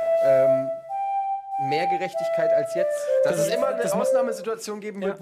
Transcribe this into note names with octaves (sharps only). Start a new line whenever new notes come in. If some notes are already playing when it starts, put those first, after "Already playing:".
Already playing: E5
G5
G5
E5
D5
C5
D5
D5
E5
D5
E5
D5
C5